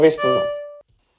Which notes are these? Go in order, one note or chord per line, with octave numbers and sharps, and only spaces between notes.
D5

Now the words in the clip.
ver isso não.